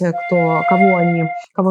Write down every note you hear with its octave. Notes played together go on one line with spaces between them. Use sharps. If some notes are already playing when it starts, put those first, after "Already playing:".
F5